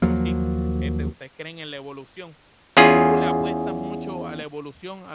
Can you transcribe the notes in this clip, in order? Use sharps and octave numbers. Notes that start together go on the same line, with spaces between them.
D#2 F3 F#3 A#3
E2 C#4 F4 G#4